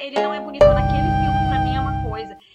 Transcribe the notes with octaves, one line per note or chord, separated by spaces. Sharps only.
G#3 F4
G1 C2 D#4 D5 G5